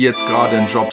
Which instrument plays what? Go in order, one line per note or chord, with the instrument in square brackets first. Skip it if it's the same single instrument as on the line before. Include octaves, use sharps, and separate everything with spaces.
[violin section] A3 C4 E4 G4 D6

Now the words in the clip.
jetzt gerade einen Job